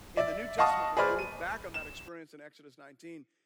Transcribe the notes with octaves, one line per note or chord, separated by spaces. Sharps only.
D5 E5
D#5 F5 F#5 A5 C#6 D#6
G#4 B4 C5 D5 B5 F6
D#7
E7